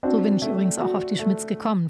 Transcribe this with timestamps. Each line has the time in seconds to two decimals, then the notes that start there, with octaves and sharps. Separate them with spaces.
0.03 C4 D4 F#4
0.42 A3
0.81 F#4
1.19 A3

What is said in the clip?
So bin ich übrigens auch auf die Schmitz gekommen.